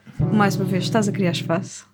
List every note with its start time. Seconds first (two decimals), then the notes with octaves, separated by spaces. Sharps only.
0.19 B2 D3 E3 F#3